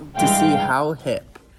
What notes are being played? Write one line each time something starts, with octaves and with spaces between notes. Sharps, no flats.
G2 E3 G#3 F5 G5